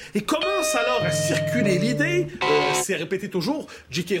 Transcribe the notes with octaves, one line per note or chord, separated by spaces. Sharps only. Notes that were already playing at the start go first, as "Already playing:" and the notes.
D#5
G#2 D3 E3
D3 D5
F#4 C5 B5 B6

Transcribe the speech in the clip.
Et commence alors à circuler l'idée, euh, c'est répété toujours, J.K.